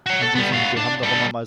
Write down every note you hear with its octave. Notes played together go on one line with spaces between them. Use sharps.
F#4 C#5
A4
G3 B3
F#4 F5
D4
G3 A4